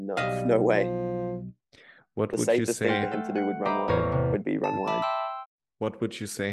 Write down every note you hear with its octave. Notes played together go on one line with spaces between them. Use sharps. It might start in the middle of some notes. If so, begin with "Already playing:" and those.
B1 G3 D#5 F5
F3
F#5 G5 C6 F6
A3 A4
F#5 F#6
C5 D#5 E5 A#5 B5 D6
A1 E2 C#5 F5 A#6
C3
A5
E5 A5 B5 D6
G5 C6 E6